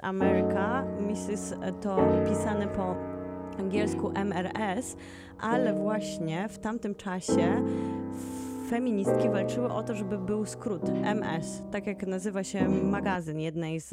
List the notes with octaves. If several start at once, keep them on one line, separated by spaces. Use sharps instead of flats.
F#2 F#3 A3 D#4
F#2 D#3 A3 D#4 A4
F#2 E3 B3 F#4
D#3 G3 D#4 A4
G2 E3 A3 C4
B2 A3 D#4 G4 C5
C3 E3 G3 D#4 F#4
E2 D#3 G3 C4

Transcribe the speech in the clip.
America. Mrs. to pisane po angielsku MRS, ale właśnie w tamtym czasie feministki walczyły o to, żeby był skrót MS, tak jak nazywa się magazyn jednej z